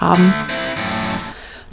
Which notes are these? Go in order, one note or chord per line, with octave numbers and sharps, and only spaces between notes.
D3 A3
C4 E4
F#2 A2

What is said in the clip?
haben. Und